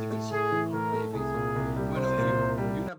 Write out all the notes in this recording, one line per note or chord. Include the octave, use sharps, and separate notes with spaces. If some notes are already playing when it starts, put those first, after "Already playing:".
Already playing: A2
A3
A2 G#4
E3
A2 A#4
A3
C2 G#4
A#2
C2
G3
C2 C5
A#2
C2
G3